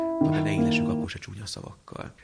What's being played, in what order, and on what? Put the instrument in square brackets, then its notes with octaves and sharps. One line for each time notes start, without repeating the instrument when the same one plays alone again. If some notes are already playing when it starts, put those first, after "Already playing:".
Already playing: [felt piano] E4
D#3
A#3